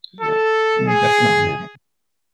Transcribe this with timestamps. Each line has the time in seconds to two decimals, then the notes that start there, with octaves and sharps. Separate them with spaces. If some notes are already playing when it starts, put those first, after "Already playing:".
0.21 A4
0.87 G#4